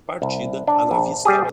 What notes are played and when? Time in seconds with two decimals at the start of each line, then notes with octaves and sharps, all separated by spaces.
0.22 C2
0.67 D4
0.91 A#1
1.25 G3 G4 G#4